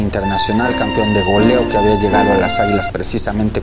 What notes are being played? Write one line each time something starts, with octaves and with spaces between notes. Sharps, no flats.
A5
G3 C4 E4 A#5
F3 A#3 D4 F4
A5
A3 C4 E4 A5
F5